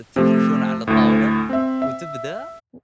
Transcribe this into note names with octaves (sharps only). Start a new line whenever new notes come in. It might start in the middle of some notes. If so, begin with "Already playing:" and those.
C3 F3 A3
D2 A2
C4 E5
E5